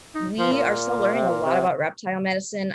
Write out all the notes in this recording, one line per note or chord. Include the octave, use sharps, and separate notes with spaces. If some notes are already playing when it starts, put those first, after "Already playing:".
D#4
F3
A#2
C3
A#2
C3